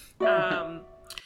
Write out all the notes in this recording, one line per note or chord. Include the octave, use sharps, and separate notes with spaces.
F#4 D5 E5